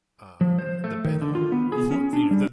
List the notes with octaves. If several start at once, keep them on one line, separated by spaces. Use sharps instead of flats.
F3
C5
A3
D#3
D3
F4
B3
G#4
C#4
D4
G3